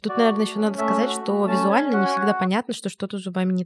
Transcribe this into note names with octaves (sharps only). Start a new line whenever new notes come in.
F#4 D5
A3
C#4
A3 E5
F#4
A3
C#4 A5
C#4 G#5
F#4 F#5
G#5
F#4 F#5